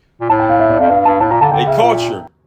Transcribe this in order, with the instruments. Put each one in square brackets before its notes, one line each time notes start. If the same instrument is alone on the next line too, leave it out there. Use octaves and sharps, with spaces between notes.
[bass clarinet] A#2
[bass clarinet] A2 [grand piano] A5
[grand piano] G5
F5
E5
D5
[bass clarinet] F2 [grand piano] F5
[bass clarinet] G2 [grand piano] F5
[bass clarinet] G2 [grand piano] A5
[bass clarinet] A2 [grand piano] A5
[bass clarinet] A#2 [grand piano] A#5
[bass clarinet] D3 [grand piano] A5
[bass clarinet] D3 [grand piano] G5
[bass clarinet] C#3 [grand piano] E5
[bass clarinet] A#2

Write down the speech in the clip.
they culture